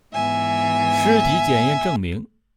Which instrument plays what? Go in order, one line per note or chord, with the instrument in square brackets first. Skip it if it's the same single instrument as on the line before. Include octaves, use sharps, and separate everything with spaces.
[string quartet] G#2 E3 B3 E5 G#5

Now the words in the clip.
尸体检验证明，